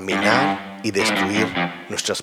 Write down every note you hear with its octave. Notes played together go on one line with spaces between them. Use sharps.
G2
G#2
G2
A2
G#2
G2
F#2
F2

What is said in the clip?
minar y destruir nuestras